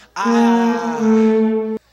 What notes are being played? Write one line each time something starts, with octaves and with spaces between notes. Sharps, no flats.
A#3
A3